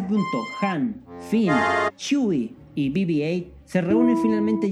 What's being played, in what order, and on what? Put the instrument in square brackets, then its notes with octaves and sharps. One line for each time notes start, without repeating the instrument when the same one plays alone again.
[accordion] C6
F2
F#2 A3 F4 G#4 D#5 F5
[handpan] E4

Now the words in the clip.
punto, Han, Finn, Chewie y BB-8 se reúnen finalmente